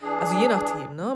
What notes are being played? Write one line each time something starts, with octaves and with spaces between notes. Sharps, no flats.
E3 D4 G#4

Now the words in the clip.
Also je nachdem, ne?